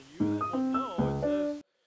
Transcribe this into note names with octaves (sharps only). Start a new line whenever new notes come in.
G#2
D#6
C4
E6
C#2
D4